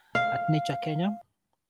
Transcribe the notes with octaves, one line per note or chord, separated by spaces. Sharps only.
F5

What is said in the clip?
at Nature Kenya.